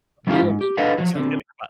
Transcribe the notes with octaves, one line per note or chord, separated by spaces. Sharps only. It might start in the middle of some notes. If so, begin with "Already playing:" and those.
F#3 A3 C#4 F4 G4 F5
G#2
G4
D4 A4 B4 D#5 F5 F#5
F3 F#3
D3 C4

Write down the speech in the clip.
Mi comisario.